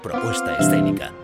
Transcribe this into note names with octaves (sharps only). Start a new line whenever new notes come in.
B3 C4 F4 F5 D6
G2 B2 E3 C4 E5